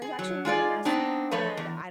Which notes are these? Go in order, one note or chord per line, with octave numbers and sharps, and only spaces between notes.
G#4
F#3
G#3 F4 G#4 D5
B3 C4 D4 D#4
F3 A3 B4 C#5
E2